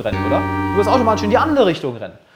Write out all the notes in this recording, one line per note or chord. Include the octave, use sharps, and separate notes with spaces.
F#2 D4 G4 A#5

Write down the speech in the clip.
rennen, oder? Du würdest automatisch in die andere Richtung rennen.